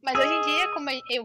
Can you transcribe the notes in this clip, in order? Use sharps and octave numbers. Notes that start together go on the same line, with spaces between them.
G#4 D#5 E6